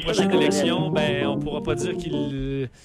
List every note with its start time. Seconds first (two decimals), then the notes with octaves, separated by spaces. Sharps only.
0.19 G3
0.33 A#3 D4 F#4
0.48 G3
0.63 B3 E4
0.78 D#3
0.93 G3 A#3
1.07 B2
1.21 G#3 C4 E4
1.36 D3
1.51 G3 A#3
1.67 A#2
1.81 F#3 A3
1.95 F3
2.10 A3 D4 F#4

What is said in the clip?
prochaine élection, ben, on pourra pas dire qu'il